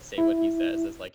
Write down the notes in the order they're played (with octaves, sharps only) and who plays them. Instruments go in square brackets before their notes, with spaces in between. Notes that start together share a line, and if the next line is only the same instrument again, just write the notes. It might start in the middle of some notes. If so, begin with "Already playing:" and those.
[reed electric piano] E4